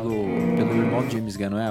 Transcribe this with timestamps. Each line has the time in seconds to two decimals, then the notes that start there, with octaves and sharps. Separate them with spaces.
0.23 G2 C#3 E3 F3 A#3
0.64 C#3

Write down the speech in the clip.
pelo, pelo irmão do James Gunn, não é?